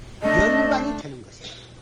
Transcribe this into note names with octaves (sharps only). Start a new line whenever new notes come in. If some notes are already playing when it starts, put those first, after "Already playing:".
A3 D4 D#5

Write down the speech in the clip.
열반이 되는 것입니다.